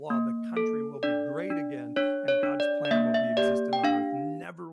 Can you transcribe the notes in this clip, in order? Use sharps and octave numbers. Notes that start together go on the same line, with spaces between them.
A#3
A4
D4 D5
D4
D4 C#5
C#5
D4
D5
D5
A#3 E5
E5
G4 D5
G5
D4 F5